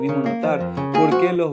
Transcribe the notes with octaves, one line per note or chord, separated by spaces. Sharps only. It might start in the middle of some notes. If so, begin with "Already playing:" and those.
Already playing: A#4
C#3
A#3
F3
F2
C#3
A#3 G#4
F3 F#4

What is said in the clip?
mismo notar. ¿Por qué los